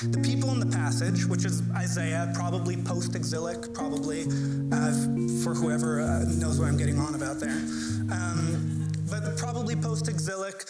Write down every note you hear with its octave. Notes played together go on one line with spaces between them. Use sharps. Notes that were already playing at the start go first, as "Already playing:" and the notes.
Already playing: A#2
C#4
A#2
F3
A#2
C#4
A#2
A#3
A#4
C#4
C#3
A#3
F4
A#3
F2
C#3
D#4
A#3
G#2
D#3
D#3
A#4
D#3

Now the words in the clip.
The people in the passage, which is Isaiah, probably post exilic, probably, uh, for whoever uh, knows what I'm getting on about there. Um, but probably post exilic,